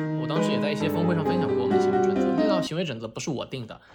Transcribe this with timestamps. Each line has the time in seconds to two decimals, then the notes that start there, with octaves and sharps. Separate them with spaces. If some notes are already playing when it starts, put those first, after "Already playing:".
Already playing: D#3
0.35 G#3 B4
0.80 G2 A4
0.94 A4
1.03 G#4
1.25 C4 G#4
1.49 G4
1.70 G3 F#4
1.93 F#4
2.16 C4 F4
2.38 D#4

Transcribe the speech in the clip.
我当时也在一些峰会上分享过我们的行为准则。那套行为准则不是我定的，